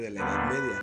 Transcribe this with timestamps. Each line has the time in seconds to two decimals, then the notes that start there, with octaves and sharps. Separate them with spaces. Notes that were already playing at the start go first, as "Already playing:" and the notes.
0.17 D#2 D3 G3 B3 D4 B4